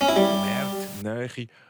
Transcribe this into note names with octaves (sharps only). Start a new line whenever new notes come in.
C#4
E4
G3